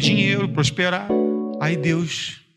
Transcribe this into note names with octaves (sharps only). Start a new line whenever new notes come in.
B2 D3 E3 A3 A#3 C#4
A3 D4 F#4 B4 C#5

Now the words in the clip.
dinheiro, prosperar. Aí Deus